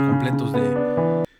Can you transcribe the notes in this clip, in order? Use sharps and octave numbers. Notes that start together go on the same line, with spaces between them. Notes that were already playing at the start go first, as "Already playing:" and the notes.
Already playing: C#3
C#3
C#3
B3
D4
E3